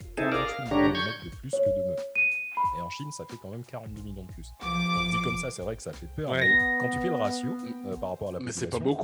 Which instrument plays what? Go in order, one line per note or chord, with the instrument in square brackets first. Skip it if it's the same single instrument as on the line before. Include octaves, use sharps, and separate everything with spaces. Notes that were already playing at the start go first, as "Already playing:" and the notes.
[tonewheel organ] C4 D#4 E4 G#4 A4
G#4 A#4 D5 F5
F5
D3 D4 G4 C#5 A#5
C#6 G6 G#6
[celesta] C#5
D#7
B5
[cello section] F3 [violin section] D6
[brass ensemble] B3 [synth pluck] A#6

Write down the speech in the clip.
48 millions de mecs de plus que de meufs. Et en Chine, ça fait quand même 42 millions de plus. Donc dit comme ça, c'est vrai que ça fait peur. Ouais. Mais quand tu fais le ratio euh, par rapport à la Mais c'est pas population,